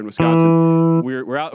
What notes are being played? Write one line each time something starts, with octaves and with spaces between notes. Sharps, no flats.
E3